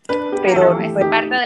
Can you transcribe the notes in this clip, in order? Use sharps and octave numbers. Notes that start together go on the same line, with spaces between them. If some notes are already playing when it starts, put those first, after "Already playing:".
D4 B4
G4
E3 A4
A3
D#4 G4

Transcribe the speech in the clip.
Claro, Pero- es pero- parte de